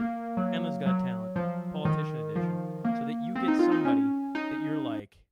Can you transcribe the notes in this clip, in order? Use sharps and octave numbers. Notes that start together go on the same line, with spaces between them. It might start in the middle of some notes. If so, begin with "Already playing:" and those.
Already playing: A#3
F#3
F#3
F3
D#3
F3
A#3
C4
D#4
F4
D#4
C#4
D#4